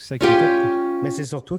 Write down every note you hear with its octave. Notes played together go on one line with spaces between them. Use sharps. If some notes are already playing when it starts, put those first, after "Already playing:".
C#4 F4 G4